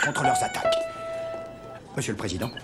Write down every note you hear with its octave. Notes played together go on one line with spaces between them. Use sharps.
F#5
E5